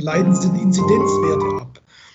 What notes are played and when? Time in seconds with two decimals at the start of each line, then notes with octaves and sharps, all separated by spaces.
0.12 C#3 F3 G#3 C4 D#6
0.78 G2 D#3 G3 C6
1.01 C#6
1.23 D6
1.41 B5